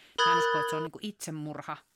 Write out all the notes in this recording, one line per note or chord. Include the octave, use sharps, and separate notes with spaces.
A#4 B5 D#6 F#6 G#6 A6